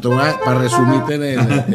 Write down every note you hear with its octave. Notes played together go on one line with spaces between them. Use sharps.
C5
C5
A4
F4
D#4